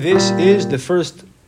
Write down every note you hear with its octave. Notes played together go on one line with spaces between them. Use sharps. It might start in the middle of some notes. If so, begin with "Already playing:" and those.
A#2 G3